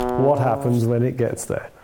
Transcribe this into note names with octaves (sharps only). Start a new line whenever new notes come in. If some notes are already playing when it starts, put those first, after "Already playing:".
Already playing: B2
C#3